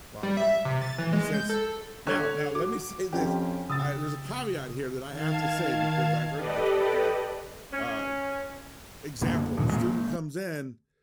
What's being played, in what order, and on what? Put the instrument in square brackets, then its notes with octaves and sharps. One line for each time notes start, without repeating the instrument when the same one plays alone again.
[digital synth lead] G3
E5
C3
A6
E3
G#3
G6
A4
[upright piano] D3 C#5 [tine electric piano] G#6
[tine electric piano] F#4 [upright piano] D6
[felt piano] F2 C#4 F4 [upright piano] G4
[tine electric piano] C#3 [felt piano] D#6 E6 A6
[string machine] D#3 F5 A5 G#6
G4 A4 B4 D5 D#5
[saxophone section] C#4
[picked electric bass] G1 F#2 D3 A#3
D2 G2 A#2 D#3
G#3 A#3